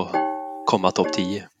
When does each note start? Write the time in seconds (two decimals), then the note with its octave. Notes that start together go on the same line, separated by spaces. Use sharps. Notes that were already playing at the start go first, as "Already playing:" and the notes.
0.14 D#4 G4 C#5 G5
1.04 D#4 G4 C#5